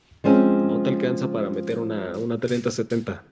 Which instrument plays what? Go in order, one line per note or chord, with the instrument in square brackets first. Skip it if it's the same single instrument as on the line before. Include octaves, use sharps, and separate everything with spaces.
[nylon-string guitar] F3 G#3 C4 C#4